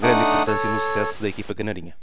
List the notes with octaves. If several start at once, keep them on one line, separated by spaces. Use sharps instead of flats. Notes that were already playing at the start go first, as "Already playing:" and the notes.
A3 D4 D#4 F#5 D#6
A4 C#5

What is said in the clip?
grande importância no sucesso da equipa canarinha.